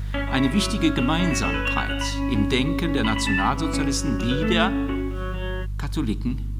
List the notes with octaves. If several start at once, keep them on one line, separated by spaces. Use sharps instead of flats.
C#4
C#4 E4
F#3
C#4
C#4
C#4 E4
F#4
C#4 A4
B4
C#4 C#5
F#5
C#4 F#5
B5
C#4
C#4
C#4
C#4
C#4 B5
B5
C#4 A5
B5
E3
C#4
F#3
F#3
B4
A3 A4
C#4
C#4 F#4
F#3
F#3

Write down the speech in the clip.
eine wichtige Gemeinsamkeit im Denken der Nationalsozialisten wie der Katholiken